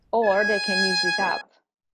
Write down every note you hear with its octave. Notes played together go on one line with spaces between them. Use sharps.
G#5